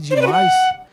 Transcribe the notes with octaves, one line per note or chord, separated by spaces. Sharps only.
C5
D5
B4
F#4
F#5